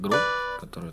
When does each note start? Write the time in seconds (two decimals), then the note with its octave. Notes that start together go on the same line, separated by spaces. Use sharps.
0.11 B4 D5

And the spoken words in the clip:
групп, которые